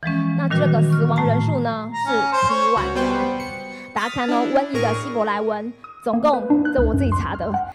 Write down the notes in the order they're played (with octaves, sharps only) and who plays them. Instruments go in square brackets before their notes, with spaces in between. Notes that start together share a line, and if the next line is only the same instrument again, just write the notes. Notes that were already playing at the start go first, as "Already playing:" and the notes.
[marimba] E3 F3 G#3 C#4
A#2 D#3 G3 F#4 B4
C#6 F6
A2 A3 A5 A#5
[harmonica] A#5
C#4
C5
C#5
[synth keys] C#2 F#4
G3 B3 B4 C5 G5
C#7
D#6 F6 A6 B6
D4 E4
A2 G#4 A#4 C#6 A#6 D#7
[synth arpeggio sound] D#6
A#3
B4
D4
F#6
C#2
F#2
C6
F6
F#5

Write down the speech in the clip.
那这个死亡人数呢是七万人。大家看哦，瘟疫的希伯来文总共，这我自己查的，